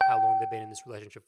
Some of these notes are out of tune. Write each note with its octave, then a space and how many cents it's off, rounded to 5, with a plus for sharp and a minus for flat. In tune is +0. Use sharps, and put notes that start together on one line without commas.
G5 -30